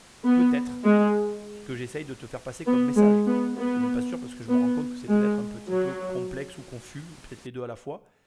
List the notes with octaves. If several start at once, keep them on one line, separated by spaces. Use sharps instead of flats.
B3
G#3
B3
G#3
B3
B3
B3
G#3
F#3